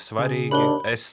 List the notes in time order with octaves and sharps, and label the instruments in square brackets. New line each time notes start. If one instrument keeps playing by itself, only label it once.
[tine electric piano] C#3 G#4
[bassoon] D#2 [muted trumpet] D4 [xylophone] B5 F#6 G7